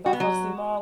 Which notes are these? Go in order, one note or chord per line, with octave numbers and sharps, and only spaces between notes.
F#4
B3
F#3